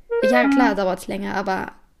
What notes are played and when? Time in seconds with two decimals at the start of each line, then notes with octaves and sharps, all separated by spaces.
0.11 A#4
0.22 C5
0.33 D#5
0.43 C#4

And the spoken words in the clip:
ja klar, dauert es länger, aber